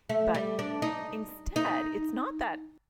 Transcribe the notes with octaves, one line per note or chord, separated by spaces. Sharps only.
A3
G3
D4
D#4
D#4